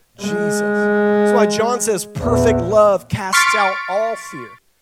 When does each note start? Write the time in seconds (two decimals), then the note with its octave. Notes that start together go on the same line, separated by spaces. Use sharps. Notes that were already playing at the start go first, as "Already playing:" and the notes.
0.21 G#3
2.17 A#1 E2
3.33 C6 C#6 F6 A6 B6 D7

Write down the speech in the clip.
Jesus. That's why John says perfect love casts out all fear